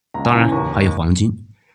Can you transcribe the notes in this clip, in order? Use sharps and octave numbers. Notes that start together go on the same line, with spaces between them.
C#2 A#5
G#5
C#3 E3 A#5
D#2 C#6
D#3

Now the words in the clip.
当然还有黄金。